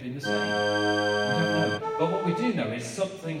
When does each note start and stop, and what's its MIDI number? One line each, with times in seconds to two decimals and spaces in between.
0.24 1.77 44
0.24 1.77 91
1.81 2.50 69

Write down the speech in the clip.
been the same? We don't know. But what we do know is something